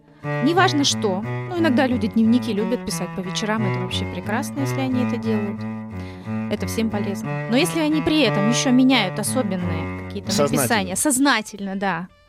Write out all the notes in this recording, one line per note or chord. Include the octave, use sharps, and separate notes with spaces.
D3
B2
A2
B2
A2
F#2
A2
F#3
E3
E3
B2
F#2
A2
B2
A2
A2
A2
F#2
A2
F#2
A2
D3
E3
E3
D3
D3
A2
F#2
A2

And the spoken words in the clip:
Неважно что. Ну, иногда люди дневники любят писать по вечерам. Это вообще прекрасно, если они это делают. Это всем полезно. Но если они при этом еще меняют особенные какие-то написания, сознательно, да,